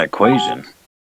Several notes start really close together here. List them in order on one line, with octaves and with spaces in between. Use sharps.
F#5 G4 A#5 G#5